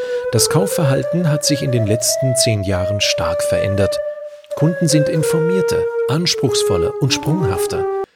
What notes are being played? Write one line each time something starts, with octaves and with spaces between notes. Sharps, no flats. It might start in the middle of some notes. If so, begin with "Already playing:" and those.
Already playing: B4
A4
A#4
B4
C5
C#5
D5
C#5
D5
C#5
D5
E5
D#5
E5
D#5
D5
D5
C#5
C5
B4
A#4
A4
G#4
D4
D#4
G4
G#4
G4